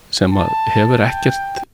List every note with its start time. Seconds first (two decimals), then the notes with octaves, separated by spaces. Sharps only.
0.30 A5
1.05 G5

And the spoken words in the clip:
sem hefur ekkert